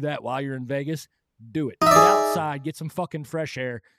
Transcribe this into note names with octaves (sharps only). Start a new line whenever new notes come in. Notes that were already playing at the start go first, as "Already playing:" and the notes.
D#4 G#4 D5 E5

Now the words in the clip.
that while you're in Vegas, do it. Get outside, get some fucking fresh air.